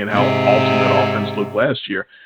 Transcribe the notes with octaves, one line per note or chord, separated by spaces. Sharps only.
G#2 C3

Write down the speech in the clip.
and how awesome that offense looked last year.